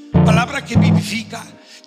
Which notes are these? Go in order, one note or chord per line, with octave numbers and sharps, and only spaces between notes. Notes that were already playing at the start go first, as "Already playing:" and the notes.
F2 D3 F3
G#2 E3 G#3